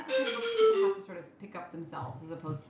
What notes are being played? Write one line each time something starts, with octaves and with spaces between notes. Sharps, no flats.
C5
A#4
A#4
A4
G4